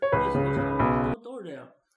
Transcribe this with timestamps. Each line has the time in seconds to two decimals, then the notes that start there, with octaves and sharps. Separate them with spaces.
0.02 C#5
0.12 C#2 B4
0.35 C#3
0.57 C#3
0.79 B1